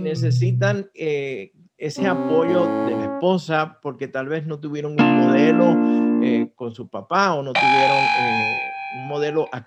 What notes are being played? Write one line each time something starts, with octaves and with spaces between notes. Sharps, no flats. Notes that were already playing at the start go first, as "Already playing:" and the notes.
B2
C3 C#4
A2
C#4
A#3 D4 F4
G5 G#5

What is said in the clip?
necesitan eh, ese apoyo de la esposa porque tal vez no tuvieron un modelo eh, con su papá o no tuvieron eh, un modelo a